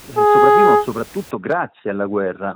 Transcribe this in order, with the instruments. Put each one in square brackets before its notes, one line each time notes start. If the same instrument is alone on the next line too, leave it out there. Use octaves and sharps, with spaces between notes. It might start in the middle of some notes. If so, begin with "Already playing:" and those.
[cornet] G#4